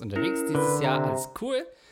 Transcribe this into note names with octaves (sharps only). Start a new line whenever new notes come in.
C#4 E4 A#4
D3 B4
C3 A#5